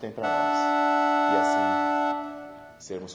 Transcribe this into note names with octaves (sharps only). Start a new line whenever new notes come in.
D4 E5 F#5